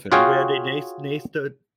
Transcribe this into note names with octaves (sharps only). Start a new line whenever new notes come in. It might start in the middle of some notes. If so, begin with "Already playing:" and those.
F4 F#4 G#4 C#5 F5 G5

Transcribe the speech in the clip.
Dann wäre die nächste, nächste